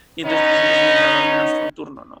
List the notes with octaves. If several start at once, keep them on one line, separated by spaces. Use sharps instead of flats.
B3 C#4 D#4